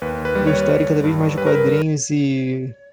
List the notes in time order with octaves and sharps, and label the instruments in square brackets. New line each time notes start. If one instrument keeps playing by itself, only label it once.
[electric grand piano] D#2 B4
B4
G3
C#5
G3
G2
G3 B4
A#4
B4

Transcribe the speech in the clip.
gostarem cada vez mais de quadrinhos e